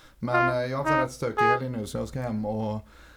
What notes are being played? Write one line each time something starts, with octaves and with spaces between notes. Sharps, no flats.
F4
D#4
G#4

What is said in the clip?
Men eh, jag har haft en rätt stökig helg nu så jag ska hem och